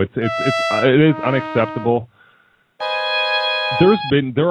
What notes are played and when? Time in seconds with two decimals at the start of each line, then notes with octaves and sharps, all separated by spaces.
0.24 E5
1.03 D#4
2.80 B4 C5 D#5 G#5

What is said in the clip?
it's it's it's uh, it is unacceptable. There's been there